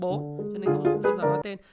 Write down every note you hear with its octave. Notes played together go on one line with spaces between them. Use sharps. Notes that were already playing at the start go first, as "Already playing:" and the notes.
D3
G#3
D3 F4 G#4
F4 G#4
G#3
G#4 B4
D3 A#4 D5